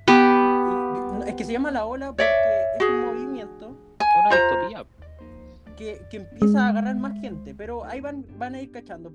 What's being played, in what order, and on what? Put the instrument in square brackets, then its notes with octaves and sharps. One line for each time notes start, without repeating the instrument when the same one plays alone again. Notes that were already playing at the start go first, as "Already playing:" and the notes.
[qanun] B3 G4
[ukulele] C#5 D5 E5
F#4 G#4
G#5
F4 C5 A#5
[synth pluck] G#3